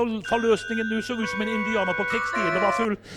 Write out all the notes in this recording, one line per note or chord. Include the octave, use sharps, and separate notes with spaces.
F#6 G6 F7
B4 C#6
D6 E6 A#6
F4 C#5 E5 A6 A#6 D7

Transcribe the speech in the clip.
og forløsningen Hun så ut som en indianer på krigstiden. Det var full